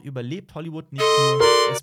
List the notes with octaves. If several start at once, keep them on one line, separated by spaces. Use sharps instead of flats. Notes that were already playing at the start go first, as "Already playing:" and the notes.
A4 D#5 C6
F#4 A#4 D5 C6